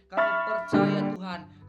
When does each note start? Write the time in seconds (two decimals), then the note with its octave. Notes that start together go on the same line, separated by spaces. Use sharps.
0.17 E5 B5 C#6 F6 A6
0.72 A#2 D3 G3